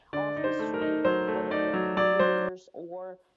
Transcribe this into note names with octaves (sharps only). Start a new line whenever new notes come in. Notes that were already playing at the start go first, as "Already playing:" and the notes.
D3 D5
D#4
C5
A3
A#4
D#4
F#3 C5
A3
D#4 D5
F#3
F#3 D5
F#3 C5